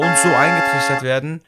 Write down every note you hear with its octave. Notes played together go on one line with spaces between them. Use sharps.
C#4 G#4 F5 A5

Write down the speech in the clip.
uns so eingetrichtert werden,